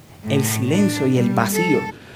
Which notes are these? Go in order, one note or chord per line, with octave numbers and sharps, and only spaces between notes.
A2
D4
G3
A4